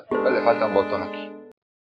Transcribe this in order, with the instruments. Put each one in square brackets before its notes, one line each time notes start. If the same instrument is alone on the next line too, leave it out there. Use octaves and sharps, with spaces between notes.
[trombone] G#3 [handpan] B3 A4 [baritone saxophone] D4 [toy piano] G4 C5